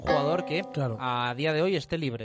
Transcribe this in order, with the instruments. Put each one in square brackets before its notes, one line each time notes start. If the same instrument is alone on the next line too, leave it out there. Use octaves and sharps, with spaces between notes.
[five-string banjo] B3 C4 C#5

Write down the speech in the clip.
jugador que a día de hoy esté libre.